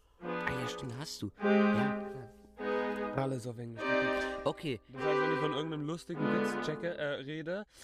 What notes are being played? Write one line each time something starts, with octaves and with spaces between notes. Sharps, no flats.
F3 B3 D4 G#4
G#3 C4 G4
G#3 B3 D#4 G#4
C4 D#4 G4 D5
C4 G4 B4
D3 G#3 B3 F4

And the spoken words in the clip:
Ah ja, stimmt, hast du. Ja, klar. Alles auf Englisch geguckt. Okay, Das heißt, wenn ich von irgendeinem lustigen Witz checke, äh, rede,